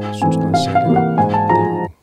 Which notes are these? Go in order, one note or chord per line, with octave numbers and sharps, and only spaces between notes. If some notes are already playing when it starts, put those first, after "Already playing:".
Already playing: G#2 G#5
E3 A3 C4 G#5
C3 F5
F5
E3 G3 A#3
F#5
G#2 G#5
A5
F3 G#3 A#5